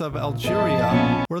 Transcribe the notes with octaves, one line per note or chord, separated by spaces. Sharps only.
B1 A#2
F1 G#2 F3 B3 E4 G#4 D#5 A5
B1 A#2 B3 C#4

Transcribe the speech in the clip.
of Algeria, where